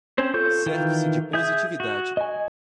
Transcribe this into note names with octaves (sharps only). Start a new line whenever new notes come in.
C4 C#4 C5
F4 A4 C#6 G6
D#3 E3 F4 G5
G#4 E5 G6
F#4
D#5 G#5